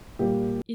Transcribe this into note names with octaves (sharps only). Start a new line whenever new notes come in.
A#2 G3 A#3 G4